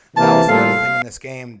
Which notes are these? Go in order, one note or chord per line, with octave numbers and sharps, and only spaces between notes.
C3 E3 A#3 A5
A2 G3 A#3 F4 A4 F5